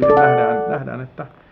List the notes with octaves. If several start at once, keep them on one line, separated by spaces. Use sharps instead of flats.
D5
A4
F#5